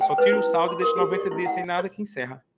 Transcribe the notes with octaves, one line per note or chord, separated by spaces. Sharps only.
G5
B4
E4
C6
A#4
G4
G4
E4
F#5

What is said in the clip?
Só tire o saldo e deixe 90 dias sem nada que encerra.